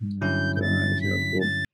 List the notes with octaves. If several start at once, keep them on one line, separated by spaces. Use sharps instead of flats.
G2 D3 F#3 C#4 E4 G6
G6
A6
B6
A6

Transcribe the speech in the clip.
et äh, esialgu